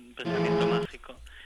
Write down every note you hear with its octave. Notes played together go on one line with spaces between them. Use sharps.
A2 E3 F3 G#4